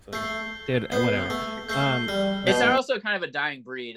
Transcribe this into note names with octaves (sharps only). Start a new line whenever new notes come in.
A3 G6 C7 G7
B3 G6 C7 G7
A3
A3 G6 C7 G7
G3
B2 G6 C7 G7